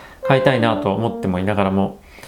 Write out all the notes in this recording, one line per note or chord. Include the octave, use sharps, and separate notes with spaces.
C5
D4
A#3